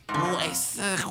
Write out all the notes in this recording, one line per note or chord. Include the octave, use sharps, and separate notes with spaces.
G#2
D3
B2
F2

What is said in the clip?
Pues